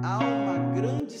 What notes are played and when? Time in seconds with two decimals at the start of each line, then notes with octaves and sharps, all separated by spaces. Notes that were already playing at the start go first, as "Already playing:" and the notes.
Already playing: B2
0.21 C#4 C#5 F5
0.56 B2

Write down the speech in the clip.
há uma grande